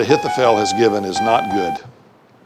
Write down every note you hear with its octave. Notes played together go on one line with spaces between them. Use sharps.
G#5
F#5
G5
G5
G5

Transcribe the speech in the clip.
Ahithophel has given is not good.